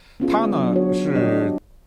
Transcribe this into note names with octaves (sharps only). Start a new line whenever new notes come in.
B3 C#4 F4 G#4
F#3 D4
F#4 C#5
G3 D4 F#4 G4 D5 D#5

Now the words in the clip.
他呢是